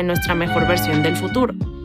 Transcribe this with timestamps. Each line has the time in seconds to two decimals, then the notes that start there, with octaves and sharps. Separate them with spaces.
0.14 G5
0.45 G#2 F#5